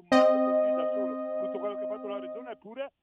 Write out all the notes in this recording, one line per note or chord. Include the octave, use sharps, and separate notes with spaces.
C4 D#5